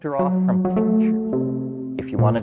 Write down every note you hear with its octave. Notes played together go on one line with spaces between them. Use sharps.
F#3
F#3
A3
C3
A#2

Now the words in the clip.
draw from pictures. If you want to